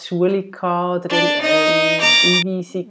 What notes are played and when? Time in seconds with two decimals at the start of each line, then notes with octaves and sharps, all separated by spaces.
1.09 D4 D5
1.41 D#4 D#5
2.00 A#5 D6